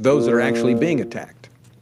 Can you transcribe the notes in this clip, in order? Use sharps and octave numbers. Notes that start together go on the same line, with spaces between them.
A#2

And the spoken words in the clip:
those that are actually being attacked.